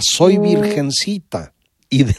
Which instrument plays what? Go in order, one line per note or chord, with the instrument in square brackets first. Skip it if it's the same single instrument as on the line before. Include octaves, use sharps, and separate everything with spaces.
[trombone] G#3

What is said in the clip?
Soy Virgencita. Y de